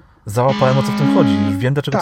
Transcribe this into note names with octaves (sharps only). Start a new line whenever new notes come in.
G#3 B5
C#4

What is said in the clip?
załapałem o co w tym chodzi, już wiem dlaczego tak.